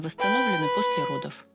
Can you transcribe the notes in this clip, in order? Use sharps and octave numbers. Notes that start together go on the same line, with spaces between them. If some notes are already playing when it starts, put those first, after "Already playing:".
B4 G5
B4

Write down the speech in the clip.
восстановлены после родов.